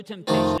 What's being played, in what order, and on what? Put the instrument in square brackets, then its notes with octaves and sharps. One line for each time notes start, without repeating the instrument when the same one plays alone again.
[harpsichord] F2 C3 D#3 A3 C4 F4